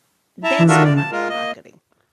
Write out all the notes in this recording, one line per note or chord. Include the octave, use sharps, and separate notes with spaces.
E4 E5 A5 A#5
D4 F4 F#4 A4 A#4 E5
D5
A5
G#3 F4 A#4
A#3 D#5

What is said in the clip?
then mm. spend money on marketing